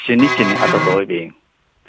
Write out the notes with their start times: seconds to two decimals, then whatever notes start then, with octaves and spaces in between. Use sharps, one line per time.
0.19 B2
0.38 B2
0.55 B2
0.67 F3
0.74 B2 D#3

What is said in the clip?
日にあたといびん。